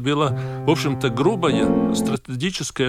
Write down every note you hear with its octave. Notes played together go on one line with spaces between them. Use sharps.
C3
F3 A3 A#3 C4 C#4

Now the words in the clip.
была, в общем-то, грубая стратегическая